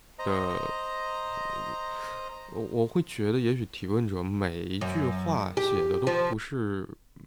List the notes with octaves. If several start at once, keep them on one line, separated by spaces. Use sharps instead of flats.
C5 D#5 A#5
F#2
G4
F3